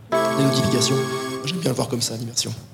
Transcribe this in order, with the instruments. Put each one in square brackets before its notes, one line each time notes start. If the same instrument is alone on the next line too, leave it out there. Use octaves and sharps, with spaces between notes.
[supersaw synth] C3 C#6 G#6 [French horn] A3 [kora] E4 [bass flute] G4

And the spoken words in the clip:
les notifications. J'aime bien le voir comme ça, l'immersion.